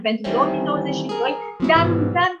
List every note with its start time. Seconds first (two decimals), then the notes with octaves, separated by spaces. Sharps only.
0.24 D#3 E3 G3 A3 C4 C#4
1.09 G#4 A#4
1.60 F3 F#3 E4
1.75 G#2 B2 E3 F3 G3 B3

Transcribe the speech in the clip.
pentru 2022, dar un plan